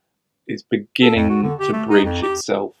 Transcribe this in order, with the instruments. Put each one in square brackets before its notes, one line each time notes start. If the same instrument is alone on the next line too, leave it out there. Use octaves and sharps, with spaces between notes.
[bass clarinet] A4
F2
F#4
D3
G4
A3
D#4
F2
G4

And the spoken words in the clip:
is beginning to bridge itself